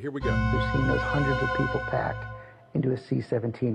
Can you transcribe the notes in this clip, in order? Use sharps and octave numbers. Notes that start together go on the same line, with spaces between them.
B1 A2 C5 F#5